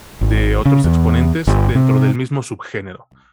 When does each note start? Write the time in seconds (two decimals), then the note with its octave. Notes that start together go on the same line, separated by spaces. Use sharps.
0.21 G#1
0.65 C#3
0.84 E2
1.47 G1
1.75 C3